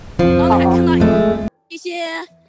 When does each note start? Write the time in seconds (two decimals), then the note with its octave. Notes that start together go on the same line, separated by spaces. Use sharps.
0.19 F2 F3
1.00 G#3 A3